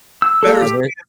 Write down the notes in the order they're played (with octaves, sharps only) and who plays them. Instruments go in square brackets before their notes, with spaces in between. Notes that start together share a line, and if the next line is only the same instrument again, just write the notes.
[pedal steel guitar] E6
A4
G4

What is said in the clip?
It's better uh, standing